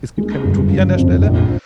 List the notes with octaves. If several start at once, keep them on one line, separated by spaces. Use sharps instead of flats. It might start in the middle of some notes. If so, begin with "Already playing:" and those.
G#3
G1
C#3
F2
A#1